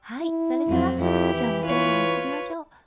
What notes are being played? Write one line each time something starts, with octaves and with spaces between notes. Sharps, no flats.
E4
F2 F#3 C4
F2 E4 G4
E3
F4 B4 C#5